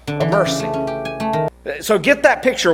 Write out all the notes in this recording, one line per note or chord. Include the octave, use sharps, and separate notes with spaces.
D3
E3
G4
C#3
A3
C#4
G4
G#5
A3
D#3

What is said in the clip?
of mercy. So get that picture.